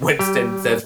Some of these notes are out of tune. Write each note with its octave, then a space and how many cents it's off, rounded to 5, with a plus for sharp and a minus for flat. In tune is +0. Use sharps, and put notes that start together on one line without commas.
G3 -35 G4 +0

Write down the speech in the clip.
Winston says,